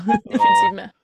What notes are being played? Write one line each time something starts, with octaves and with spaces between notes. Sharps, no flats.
G#5
A#5